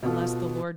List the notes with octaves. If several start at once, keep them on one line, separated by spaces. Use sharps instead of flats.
B2 B3 F4 A4